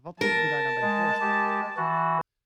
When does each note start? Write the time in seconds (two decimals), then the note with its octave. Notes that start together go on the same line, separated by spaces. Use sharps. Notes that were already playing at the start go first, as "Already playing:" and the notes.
0.21 A#4 A5
0.82 G#3
1.21 G#3 G4
1.77 E3 F#4